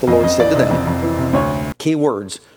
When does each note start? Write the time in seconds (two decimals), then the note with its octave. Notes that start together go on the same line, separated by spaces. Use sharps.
0.07 F2 D#5
0.23 F2 D#5
0.40 E3 D5
0.55 C3 D#5
0.71 F2
0.87 F2
1.03 E3
1.18 C3
1.33 D2 C#5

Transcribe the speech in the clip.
The Lord said to them, Key words.